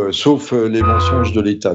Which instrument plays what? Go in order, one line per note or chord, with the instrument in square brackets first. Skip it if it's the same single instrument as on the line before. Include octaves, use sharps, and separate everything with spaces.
[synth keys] F2 [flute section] F4 B4 D#6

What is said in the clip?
euh, sauf euh, les mensonges de l'État,